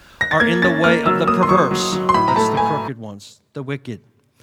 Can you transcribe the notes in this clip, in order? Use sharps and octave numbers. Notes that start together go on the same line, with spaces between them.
A#6
A6
A#3 G#6
C#4 A6
A#3 F6
F#3 E6
A#3 D#6
C6
F#3 C#6
F#3
F#3
C6
A2 B5
A#5
A3 A5
A3 G#5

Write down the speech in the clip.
are in the way of the perverse. That's the crooked ones, the wicked.